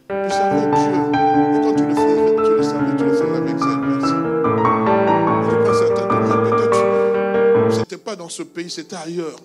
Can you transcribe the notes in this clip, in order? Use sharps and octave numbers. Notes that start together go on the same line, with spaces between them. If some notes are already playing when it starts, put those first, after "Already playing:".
G3
G3 G5
D3
D3 A5
D3
D3 G5
D3
A3
D3
A3 A5
A3
A3 E6
D3
C#3
A#3
E3
C#3
C#3 D6
C#3
E3 E6
A#3
A2 D6
A#5
A2 C#6
G3 A5
E3 A#5
A2 C#6
A#3
A#3 D6
G3
A2 D6
A#3 D6
A#3 D6
G3 C#6
A#3
G3
A#3
A2